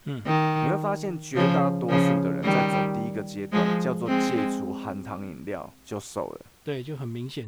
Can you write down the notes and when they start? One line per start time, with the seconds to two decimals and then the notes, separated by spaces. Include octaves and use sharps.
0.26 D#3
1.36 C#3 F3
1.89 C#3 F3
2.44 D#3 G3
3.52 F3 G#3
4.07 G#3 C4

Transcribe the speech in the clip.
嗯，你会发现绝大多数的人在走第一个阶段，叫做戒除含糖饮料，就瘦了。对，就很明显。